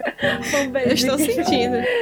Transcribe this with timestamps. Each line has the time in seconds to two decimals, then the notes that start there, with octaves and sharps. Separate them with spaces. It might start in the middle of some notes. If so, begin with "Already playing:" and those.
0.22 E2 B2 G3 A#3 G5
0.85 E2 B2 G3 A#3
1.38 F5
1.46 F#2 D#3 G3 F#5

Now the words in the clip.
Fã Eu estou sentindo.